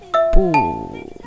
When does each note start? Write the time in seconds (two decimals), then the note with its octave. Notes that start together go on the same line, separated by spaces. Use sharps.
0.14 E5 E6
0.54 A5